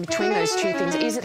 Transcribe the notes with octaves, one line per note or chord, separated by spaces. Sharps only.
E4
F#4
G#4
A4
F#4
E4
C#4
C#4
D#4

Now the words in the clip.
between those two things, is it